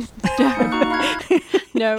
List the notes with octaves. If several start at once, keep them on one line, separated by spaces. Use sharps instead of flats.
C5 G#5 C6
D#6 G6
A#3 D#4 C#7
D#4 F#4 A#5 C#6 F#6 C#7
E4 F5 B5 F6 F#6 G#6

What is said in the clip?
No, no,